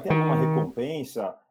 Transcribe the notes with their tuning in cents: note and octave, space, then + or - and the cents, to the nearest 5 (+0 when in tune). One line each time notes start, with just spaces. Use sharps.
D#3 +25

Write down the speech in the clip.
Tem alguma recompensa?